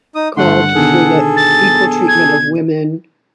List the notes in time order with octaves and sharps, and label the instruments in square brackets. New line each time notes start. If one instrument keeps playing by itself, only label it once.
[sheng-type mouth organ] D#4 D#6
[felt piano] G2 D3 [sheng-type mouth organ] A3 C6 [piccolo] F#5
[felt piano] B2 D3 D#3 [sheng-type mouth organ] G#4 A4
[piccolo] A6
G#6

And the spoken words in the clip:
called for the equal treatment of women,